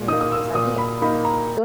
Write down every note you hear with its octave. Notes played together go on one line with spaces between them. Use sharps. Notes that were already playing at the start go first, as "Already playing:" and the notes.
Already playing: A#2
A#3 D#4 D#6
D#6
E6
A#2 D#6
B5
A#3 D#4 B5
A#5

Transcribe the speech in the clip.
minutos al día. Yo